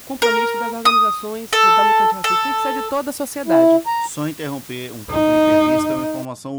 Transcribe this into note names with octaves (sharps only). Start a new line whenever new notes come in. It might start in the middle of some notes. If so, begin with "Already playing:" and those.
A#4
D#6
A4
A4
E4
A#5
D#4